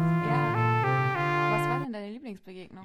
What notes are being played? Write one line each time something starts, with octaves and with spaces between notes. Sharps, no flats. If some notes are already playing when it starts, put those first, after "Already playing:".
Already playing: E3 F4
D3
A#2 A4
C3 G4
D3 F4